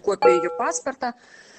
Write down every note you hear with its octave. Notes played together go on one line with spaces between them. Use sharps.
B4 G#5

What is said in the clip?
копия ее паспорта,